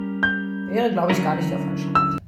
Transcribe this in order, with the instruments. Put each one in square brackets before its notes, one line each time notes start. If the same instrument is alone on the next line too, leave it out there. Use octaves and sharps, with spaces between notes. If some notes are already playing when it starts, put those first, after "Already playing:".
Already playing: [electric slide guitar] G3 C#4 G4 A#4
[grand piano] G6
[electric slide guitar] D3 F#3 C#4 E4 A#4
[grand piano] E6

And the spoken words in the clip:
wäre, glaube ich, gar nicht der falsche Ort.